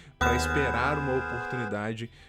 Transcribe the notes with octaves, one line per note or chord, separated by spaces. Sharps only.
D#2 B3 G#4 C5 F#5 F6 E7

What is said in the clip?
para esperar uma oportunidade